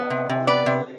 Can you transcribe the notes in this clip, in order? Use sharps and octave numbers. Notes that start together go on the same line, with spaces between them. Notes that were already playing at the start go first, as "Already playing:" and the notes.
Already playing: B3
C3
C3
B3 B4 D5
C3